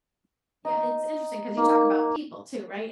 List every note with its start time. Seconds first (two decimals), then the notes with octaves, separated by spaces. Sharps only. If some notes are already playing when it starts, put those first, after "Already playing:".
0.65 D#4
1.57 A#3 D#4